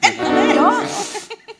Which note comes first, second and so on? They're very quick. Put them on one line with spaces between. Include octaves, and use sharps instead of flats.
F#4 D#4 B3 D4 A4